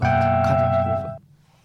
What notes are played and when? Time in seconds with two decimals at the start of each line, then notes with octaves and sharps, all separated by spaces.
0.02 F#2 B2 A#3 E5 F#5 G5